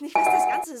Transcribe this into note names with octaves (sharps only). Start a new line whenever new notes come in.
G#5
F#5